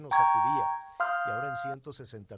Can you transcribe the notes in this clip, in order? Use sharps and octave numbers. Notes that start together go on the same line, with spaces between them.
G5 A#5 C#6 G#6
F5 C6 D#6 F6 G6